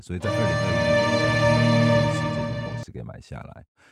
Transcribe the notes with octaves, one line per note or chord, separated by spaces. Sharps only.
G2 A#2 D#3 D#4 D5